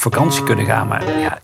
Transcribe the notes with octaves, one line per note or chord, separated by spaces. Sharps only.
C#3
F#3
D#3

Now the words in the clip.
vakantie kunnen gaan. Maar ja,